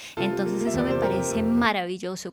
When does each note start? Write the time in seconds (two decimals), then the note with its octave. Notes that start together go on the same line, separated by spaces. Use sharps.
0.17 C3 F4 A4
0.31 G3
0.46 A#3
0.60 A#3
0.67 E5
0.74 E2 D5
0.88 C3 C5
1.02 F2 G4 A#4
1.16 C3
1.31 F2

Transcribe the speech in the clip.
Entonces eso me parece maravilloso.